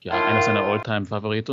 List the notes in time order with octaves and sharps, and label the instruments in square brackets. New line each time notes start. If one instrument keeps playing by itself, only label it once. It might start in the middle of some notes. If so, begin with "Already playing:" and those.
[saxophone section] A2 D#3 F4